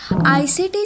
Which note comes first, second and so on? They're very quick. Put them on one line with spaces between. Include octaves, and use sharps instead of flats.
F#3 G#3 E3 D4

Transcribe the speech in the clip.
आय सी टी